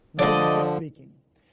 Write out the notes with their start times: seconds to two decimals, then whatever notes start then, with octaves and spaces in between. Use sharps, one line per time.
0.19 D3 F3 D5 D#5